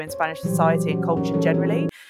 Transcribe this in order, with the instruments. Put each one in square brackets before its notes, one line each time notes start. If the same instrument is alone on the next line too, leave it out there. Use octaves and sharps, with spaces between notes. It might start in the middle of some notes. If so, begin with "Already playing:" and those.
[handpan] C5 C#5
A#2 E3 F#3 G3 G4 C5
C#4 F#4
A#2 C#4 D#4 A#4
E3 G3 C#4 D#4 A4 C#5
C4 E4 F4 A4 C5 C#5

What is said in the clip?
in spanish society and culture generally